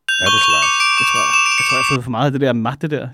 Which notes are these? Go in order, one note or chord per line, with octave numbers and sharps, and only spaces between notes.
G6 F7
C#6 G7
F7
C#6
E7
D6 C#7
D6 D7
D6 E7
D6 F7
D6 E7
D7
D6
C#7
D6